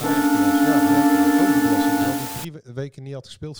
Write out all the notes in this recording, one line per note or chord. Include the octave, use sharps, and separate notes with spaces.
A#3 C#4 D4 A4